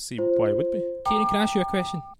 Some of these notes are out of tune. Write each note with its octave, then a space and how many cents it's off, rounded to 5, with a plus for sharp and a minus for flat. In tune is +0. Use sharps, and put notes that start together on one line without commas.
F4 -15 C5 +0
G5 +0 A#5 +0 D6 +35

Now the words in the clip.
see why it would be. Ciaran, can I ask you a question?